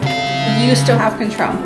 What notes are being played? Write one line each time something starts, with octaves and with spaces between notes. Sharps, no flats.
C#3 F5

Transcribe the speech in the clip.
you still have control.